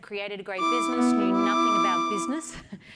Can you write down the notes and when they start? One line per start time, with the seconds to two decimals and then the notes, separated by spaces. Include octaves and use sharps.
0.59 E4 D6
0.96 B3
1.38 D6